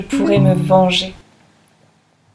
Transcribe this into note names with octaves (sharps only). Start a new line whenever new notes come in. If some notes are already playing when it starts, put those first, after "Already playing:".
C#4
E4
C#3
D3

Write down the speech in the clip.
pourrai me venger.